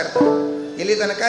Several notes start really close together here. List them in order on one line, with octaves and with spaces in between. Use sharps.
B4 D4 A4